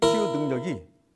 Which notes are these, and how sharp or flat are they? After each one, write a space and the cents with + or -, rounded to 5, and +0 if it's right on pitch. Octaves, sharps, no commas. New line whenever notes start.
E4 +30 A#4 +0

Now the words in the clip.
치유 능력이